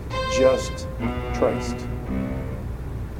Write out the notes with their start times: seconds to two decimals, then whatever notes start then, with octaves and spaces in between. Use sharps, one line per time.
0.12 C5
1.00 B2
2.05 C2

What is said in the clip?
just traced.